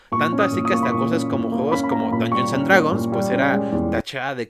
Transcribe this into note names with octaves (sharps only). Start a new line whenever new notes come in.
A#2 C#6
C#4
D#6
A#2
D#6
A#3 C#6
B5
A#2 C#6
C#4
A#2
A#3
C#4 B5
B5
A#3 A#5
A#2 B5
G3 C#6
C#4
A#3
A#2
G3
C#4
G#3
E2